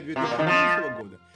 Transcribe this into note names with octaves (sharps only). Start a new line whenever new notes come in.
C3
A#3
A#2
D#3
F3